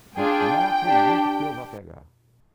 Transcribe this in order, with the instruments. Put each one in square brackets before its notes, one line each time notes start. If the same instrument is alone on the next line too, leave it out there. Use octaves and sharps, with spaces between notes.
[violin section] D4 F4 G#4 G5
D4 G4